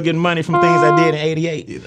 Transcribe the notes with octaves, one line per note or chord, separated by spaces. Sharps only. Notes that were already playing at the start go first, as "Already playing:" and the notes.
F4